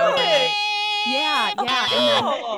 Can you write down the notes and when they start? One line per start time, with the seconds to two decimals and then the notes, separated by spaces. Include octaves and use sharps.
0.17 G#4
1.69 B3
1.88 B2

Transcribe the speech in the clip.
overnight. Yeah, Oh, yeah. And then